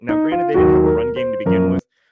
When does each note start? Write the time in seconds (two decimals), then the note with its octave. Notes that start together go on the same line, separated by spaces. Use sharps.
0.09 D#4
0.32 F4
0.54 D#2 D#3 F#3 F#4
0.86 A#4
1.16 C5
1.45 F#2 F3 A#4